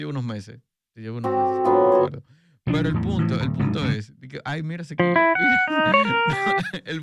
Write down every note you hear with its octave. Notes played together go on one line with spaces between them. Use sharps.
C4 F#4 G4 A4
D3 F#3 B3 F4
F#4 A4 C#5
B1 F3 G3 D4
E2 A2
A2 E3 F3
D1
F1 D2 G#2 F#3
G1 C#2 C#3
F3
E4
F#5
D#4
C#5
A#4
G4